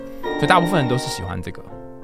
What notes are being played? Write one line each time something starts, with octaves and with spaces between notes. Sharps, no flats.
B2 D#3 D4 F4 A4 A#4 A#6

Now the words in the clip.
所以大部分人都是喜欢这个。